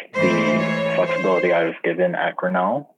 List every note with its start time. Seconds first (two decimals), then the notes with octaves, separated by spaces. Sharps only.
0.14 G#2 E3 A3 C5
0.58 C#5
1.04 C5